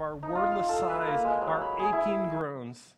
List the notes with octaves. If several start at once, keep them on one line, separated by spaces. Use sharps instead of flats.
D#4
F4
F5
A4
B4
A#3
G#3
F#3
B5
G#4
E4